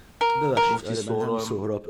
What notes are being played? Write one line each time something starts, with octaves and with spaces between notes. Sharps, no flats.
A#4
A#4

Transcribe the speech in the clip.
ببخشید. آره سهراب.